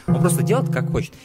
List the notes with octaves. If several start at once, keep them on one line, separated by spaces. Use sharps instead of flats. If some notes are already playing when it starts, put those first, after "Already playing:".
C#3 E3 F3